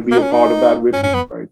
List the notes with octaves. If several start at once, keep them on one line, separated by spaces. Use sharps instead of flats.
A#3
D#4
C#4
D#4
C#4
C#4
B3